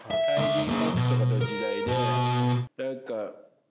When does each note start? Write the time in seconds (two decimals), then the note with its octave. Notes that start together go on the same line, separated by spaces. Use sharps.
0.11 E5
0.37 C#2 E5
0.68 F#3 A#3
0.95 B2
1.41 A#4
1.87 B2 F#4